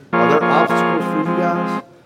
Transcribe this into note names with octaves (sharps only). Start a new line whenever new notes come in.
F3 A#3 F4 G#4 C#5
F3 A#3 F4 G#4 C#5
F3 A#3 F4 G#4 C#5
F3 G#3 C4
F3 G#3 C4
F3 G#3 C4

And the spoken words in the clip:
Are there obstacles for you guys?